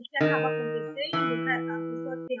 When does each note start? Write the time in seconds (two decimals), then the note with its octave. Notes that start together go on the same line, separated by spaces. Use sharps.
0.21 D#3
1.13 E3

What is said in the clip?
que acaba acontecendo, a pessoa que tem